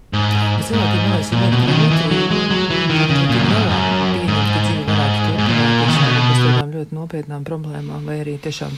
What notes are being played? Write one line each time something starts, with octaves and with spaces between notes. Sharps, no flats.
G#2
G#2
A#2
B2
C#3
D#3
E3
F#3
G#3
F#3
E3
D#3
C#3
A#2
F#2
G#2
F#2
G#2
G#2
G#2
A#2
D#3
C#3
B2